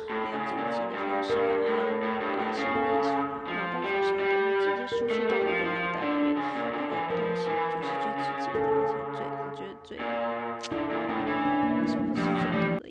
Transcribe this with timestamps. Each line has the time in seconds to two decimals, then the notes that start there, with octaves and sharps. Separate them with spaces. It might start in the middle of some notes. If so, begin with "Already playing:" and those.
Already playing: A4
0.10 A2
0.33 C#3
0.57 A#2
0.93 G2
1.30 G2 A#4
1.66 A2
2.03 A2
2.20 G2
2.39 A2
2.57 C#3
2.75 A4
3.47 F3
3.84 G3
4.20 G3
4.92 A#4
5.10 A3
5.29 G3
5.47 F3
5.64 F3
6.01 D3
6.37 C#3
6.55 A#2
6.73 D3
6.91 E3
7.10 F3 A#4
7.46 E3
7.82 C#3
8.18 C#3
8.55 A4
9.99 A#2
10.72 D3 E4
10.90 A#2
11.09 A2 C#4
11.20 D4
11.27 E3 C#4
11.45 D4
11.63 A#3
11.81 A3
11.99 G3
12.17 G2 F3
12.35 A2
12.41 E3
12.53 G3 A3